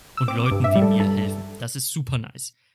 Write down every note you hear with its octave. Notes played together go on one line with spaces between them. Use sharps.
E6
C4 D6
D6
G2
E5
G3
A4
G2 A4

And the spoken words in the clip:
und Leuten wie mir helfen. Das ist super nice.